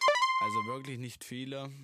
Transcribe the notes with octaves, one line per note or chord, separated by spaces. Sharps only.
C6
D5
B5
C6